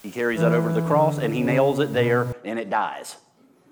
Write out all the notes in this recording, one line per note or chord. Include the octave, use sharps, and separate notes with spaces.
E3
D3
C#3
B2